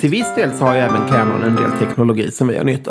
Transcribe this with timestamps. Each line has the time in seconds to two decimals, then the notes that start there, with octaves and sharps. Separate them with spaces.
0.21 G3 F5
0.36 C3
0.51 C3
0.66 C4 G5
0.82 G3
0.89 D6
0.96 C3
1.11 A3 D#6
1.26 A#2
1.42 A#2
1.56 C4 D#6
1.71 A3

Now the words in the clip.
till viss del så har ju även Canon en del teknologi som vi har nytta